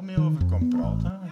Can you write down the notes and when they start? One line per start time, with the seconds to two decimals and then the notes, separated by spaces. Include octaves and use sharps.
0.17 D#3
0.41 F2
0.61 B3
0.83 A1